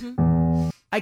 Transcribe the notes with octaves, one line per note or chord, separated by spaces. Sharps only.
E2